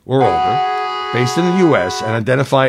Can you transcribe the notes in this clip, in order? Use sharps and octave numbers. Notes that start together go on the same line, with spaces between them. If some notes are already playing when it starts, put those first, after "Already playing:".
F#4 G#4 F#5 B5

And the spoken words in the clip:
or older based in the U.S. and identify